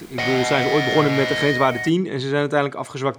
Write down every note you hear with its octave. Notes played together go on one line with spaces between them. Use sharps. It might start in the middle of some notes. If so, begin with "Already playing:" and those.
D#5 F#5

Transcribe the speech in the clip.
Ik bedoel, zijn ze ooit begonnen met de grenswaarde 10 en ze zijn uiteindelijk afgezwakt